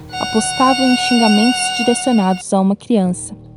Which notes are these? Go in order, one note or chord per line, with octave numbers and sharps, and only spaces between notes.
F#5 F7